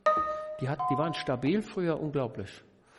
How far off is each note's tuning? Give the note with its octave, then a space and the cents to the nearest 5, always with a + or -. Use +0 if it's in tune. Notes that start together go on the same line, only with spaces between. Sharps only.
D#5 -15 D#6 -5
F#5 -20 C6 -35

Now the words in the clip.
die, hat, die waren stabil früher, unglaublich.